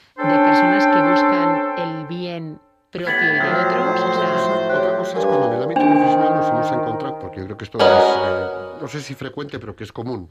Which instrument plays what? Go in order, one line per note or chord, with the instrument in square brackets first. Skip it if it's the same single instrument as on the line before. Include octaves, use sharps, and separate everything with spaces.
[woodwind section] C#4 D4 A4 C5 G5
[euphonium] A2 [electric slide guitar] B3 [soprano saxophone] G4 [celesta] G#6 F#7
[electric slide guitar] F3 F#3 [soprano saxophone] C5 [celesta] G5
[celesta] C6
[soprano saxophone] G4 [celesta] C#5 F#6
[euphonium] G2 [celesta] A#4 B4 [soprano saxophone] G#5
[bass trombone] D#3 [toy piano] D4 [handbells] C5 G5
[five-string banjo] C#4 F#4 A#4 B4 D#5